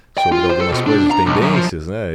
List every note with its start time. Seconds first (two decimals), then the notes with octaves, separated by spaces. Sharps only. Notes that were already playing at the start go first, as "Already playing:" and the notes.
0.18 G5
0.32 F4
0.50 C5
0.61 A4
0.72 B2
0.86 D4
1.11 A#5
1.26 B1
1.41 F#2
1.55 F3